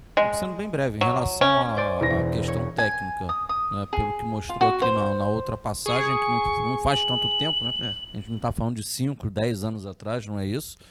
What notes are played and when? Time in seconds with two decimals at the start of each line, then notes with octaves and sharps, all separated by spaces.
0.17 G#3
1.01 F#3
1.41 C#4
1.77 C5 D5 G#5
2.01 E1 E3 A#6
2.48 C#5
2.78 G#5
3.29 D#6
3.49 D#6
3.93 G#4
4.49 F4
4.61 F#4
4.82 C5
5.86 G#4 C#6
6.93 F#7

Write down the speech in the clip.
sendo bem breve, em relação à, à questão técnica, né, pelo que mostrou aqui na, na outra passagem, que não, não faz tanto tempo, né? É. A gente não está falando de 5, 10 anos atrás, não é isso?